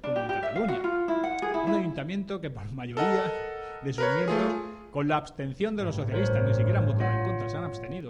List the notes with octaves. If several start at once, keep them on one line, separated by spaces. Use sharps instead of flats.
D4
G4
G4
E5
F5
F#4
F4
E4
F#5
G#4
E4
E4
A4 A#4 D#5 F#5
A#4 B4 C#5
A3 F4 G#4
A1 G2
A#4 C5 C#5
F4 C#5 F#5